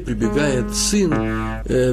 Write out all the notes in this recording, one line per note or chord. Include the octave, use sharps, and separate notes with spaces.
G#3
A2